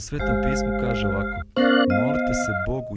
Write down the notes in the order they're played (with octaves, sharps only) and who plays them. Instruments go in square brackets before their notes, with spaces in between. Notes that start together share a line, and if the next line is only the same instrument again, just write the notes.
[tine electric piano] G1 [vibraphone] G#3 G4 C5 [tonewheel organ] F5
[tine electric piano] B3 C5 [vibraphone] C#4 A#4 [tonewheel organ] D5 F5 F#6
[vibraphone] D#5 [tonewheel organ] F5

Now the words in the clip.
Svetom pismu kaže ovako, molite se Bogu